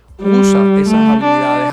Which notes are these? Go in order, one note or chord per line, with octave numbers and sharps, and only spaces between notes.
G3
A3
D4